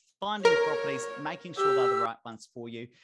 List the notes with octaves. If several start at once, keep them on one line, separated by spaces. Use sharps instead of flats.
A#4 C#5
G4 E6